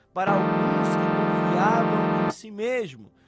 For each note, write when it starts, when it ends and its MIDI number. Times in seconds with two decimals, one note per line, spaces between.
0.27 2.30 51
0.27 2.30 53
0.27 2.30 55
0.27 2.30 57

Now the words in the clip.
Para alguns que confiavam em si mesmo,